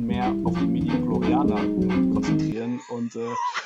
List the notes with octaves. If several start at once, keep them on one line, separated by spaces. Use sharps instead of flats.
G3
E4
F3
C#4
D#3
B3
F#3
D#4
G#3
D#4
F#3
C4
G#3
D#3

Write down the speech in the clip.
mehr auf die Medichlorianer äh, konzentrieren und äh,